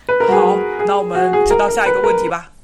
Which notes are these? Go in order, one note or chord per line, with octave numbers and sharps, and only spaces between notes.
B4
A#4
F#4
G#4
G#4
F#4
G#4
A#4
A#4
B4
A#4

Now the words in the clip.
好，那我们就到下一个问题吧。